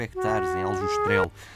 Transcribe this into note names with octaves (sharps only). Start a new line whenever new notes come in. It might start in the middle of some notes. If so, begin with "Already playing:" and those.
F#4
G#4
A#4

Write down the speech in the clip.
hectares, em Aljustrel.